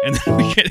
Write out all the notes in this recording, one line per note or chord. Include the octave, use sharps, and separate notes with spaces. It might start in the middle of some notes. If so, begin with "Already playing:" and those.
Already playing: C#5
A2 E3